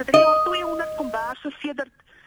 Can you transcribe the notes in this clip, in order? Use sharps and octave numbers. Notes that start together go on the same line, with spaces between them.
D#5